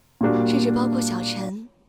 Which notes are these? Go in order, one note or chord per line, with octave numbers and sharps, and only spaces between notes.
A#2 G3 A#3 D4 F#4